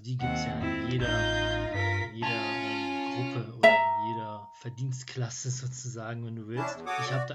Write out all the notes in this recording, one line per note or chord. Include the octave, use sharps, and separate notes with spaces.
D#2 C4 F#5
F2 C4 E4
A1 D#4 F4 G6
G2 F4 A#4 B6
C#4 F4 A5
E5 A#5
C#4 D4 E4 A5
E2
F#4 A4 C#5 F#5 D6 D#6
F#4 D5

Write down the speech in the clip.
die gibt es ja in jeder, in jeder ähm, Gruppe oder in jeder Verdienstklasse sozusagen, wenn du willst. Ich habe da